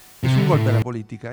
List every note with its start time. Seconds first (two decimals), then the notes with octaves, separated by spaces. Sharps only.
0.23 C3
0.38 D3
0.52 A2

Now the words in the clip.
es un golpe a la política.